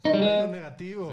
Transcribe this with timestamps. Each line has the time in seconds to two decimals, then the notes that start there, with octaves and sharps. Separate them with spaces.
0.05 D#4
0.14 G3
0.22 G#3